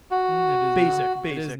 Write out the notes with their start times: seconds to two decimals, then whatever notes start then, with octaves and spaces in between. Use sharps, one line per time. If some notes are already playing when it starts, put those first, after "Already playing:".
0.11 F#4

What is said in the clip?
Mm, it is Basic, now. It is basic.